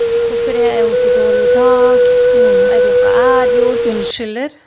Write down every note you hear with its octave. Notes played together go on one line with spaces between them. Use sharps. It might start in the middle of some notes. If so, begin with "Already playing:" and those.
Already playing: A#4
B4
A#4